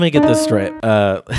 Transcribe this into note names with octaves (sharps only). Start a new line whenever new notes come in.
D4
D#4